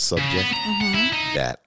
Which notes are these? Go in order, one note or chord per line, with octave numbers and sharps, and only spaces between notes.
C#3
B3
A#5
F#5
E4
D#4